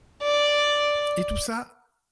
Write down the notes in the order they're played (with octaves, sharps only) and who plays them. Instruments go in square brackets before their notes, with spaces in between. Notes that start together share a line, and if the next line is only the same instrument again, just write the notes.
[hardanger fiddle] D5